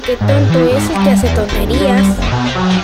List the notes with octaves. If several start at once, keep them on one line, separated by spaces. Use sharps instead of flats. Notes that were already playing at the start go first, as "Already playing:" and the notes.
G#2
E3
G#2
G3
E2
D#1
D2
G3
F#1
B2
F#3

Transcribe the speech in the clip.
que tonto es el que hace tonterías.